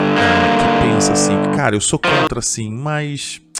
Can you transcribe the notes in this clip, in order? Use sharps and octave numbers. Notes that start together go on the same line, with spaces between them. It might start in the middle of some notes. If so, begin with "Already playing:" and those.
Already playing: G2 D3
A#3
D#3 F3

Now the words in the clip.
Uh, que pensa assim, cara, eu sou contra sim, mas